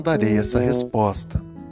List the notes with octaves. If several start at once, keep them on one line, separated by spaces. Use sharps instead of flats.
G#3
B2